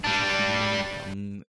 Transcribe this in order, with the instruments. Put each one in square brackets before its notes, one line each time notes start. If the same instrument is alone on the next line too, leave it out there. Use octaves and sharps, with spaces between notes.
[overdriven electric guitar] G3 D4